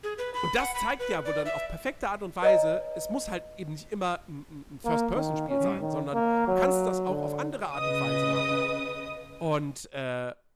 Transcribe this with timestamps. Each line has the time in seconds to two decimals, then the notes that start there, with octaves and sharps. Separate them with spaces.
0.04 G#4
0.18 B4
0.34 B5
0.58 F#5
0.74 B5
0.99 B4
1.25 D5
1.45 E5
2.42 B4 C#5 D#5 G#5 A#5
4.85 A#3
5.15 D#3
5.49 C#4
5.81 D#3
6.14 A#3
6.48 F#3
7.09 D3
7.75 C#3 B4 D#5 D#6